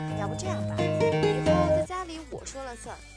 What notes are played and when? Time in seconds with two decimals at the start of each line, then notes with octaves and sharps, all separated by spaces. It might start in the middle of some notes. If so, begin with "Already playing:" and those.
Already playing: D#3
0.10 G#2
0.45 G#2
0.78 D#3 F4
1.00 A#4
1.12 D#3
1.23 G#4
1.46 F2 D#4